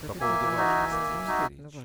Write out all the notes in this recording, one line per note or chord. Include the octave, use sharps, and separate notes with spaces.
A#3 E5 G#5
D#4 F#4
A#3
D#4 F#4